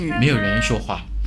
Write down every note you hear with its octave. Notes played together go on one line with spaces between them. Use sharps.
F4
D#4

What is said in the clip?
没有人说话。